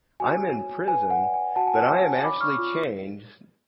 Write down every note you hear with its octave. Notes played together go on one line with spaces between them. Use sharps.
F#4 G#5
C#5
B4 G#5
F#5
D5
G#5
F#4 F#5 A5
G#5
F#5 A5
C#5 G#5
G#5
D5 B5 D6
C#6 F6
F4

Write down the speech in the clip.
I'm in prison, but I am actually changed